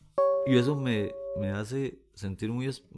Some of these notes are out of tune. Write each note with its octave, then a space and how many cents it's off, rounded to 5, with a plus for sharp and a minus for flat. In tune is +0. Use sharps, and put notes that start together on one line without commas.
G4 +0 C#5 +0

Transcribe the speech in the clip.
Y eso me, me hace sentir muy,